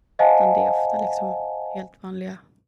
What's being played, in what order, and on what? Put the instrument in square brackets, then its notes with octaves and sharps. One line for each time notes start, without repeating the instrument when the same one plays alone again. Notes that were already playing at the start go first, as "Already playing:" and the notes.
[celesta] C5 D#5 F5 F#5 G#5 A5